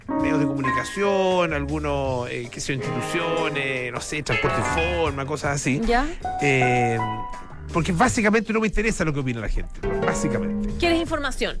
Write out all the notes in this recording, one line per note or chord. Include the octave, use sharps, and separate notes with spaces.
C#4 D#4
C6 G#6 A#6
C#5
D#3 C4 G#4
G#4 A4 C#5
D2 F#3
B2 D4
G#5
F#5
F#5
B5
G2 A3 G4
G#3 A#4 C#5
F2 C4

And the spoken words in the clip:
medios de comunicación, algunos, eh, qué sé instituciones, no sé, transporte y forma, cosas así. ¿Ya? Eh, porque básicamente no me interesa lo que opina la gente. Básicamente. ¿Quieres información?